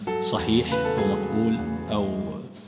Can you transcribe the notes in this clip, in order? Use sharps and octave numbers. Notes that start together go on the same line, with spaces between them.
F#3 A4
E2
C#3 B4
A4
F#3 G#4
C#3
E2
G#3